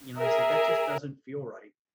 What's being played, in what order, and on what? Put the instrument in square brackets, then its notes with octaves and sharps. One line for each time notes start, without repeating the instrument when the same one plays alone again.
[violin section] G#4 A#4 [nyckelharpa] E5